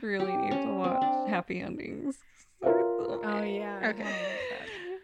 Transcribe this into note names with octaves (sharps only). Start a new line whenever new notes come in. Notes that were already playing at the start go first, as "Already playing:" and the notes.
G4
C#4
C4
D4
F4 A#4 B4 C#5 E5 F5